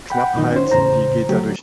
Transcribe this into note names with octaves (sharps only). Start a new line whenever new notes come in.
F#5 G5 B5
F#2 A#2 D3 D#3 D#4
C#4 C5
E2 A2 C#3 C5 A#5
D3 F#3 A3 G4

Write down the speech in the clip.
Knappheit, die geht dadurch